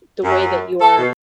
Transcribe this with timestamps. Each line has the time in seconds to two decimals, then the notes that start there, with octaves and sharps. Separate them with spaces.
0.24 F#2
0.81 A4
0.98 B2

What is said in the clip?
the way that you're